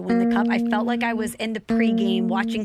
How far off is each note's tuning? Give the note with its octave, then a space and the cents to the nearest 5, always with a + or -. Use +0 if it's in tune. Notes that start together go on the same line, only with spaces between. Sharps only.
A#3 +10
A#3 -40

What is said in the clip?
win the cup. I felt like I was in the pregame watching